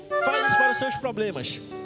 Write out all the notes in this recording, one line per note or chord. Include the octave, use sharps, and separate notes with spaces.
D5
F5
A4
G#5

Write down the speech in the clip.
Fale isso para os seus problemas.